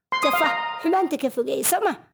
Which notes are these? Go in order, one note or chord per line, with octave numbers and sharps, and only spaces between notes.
C6
D#6
F5
A#5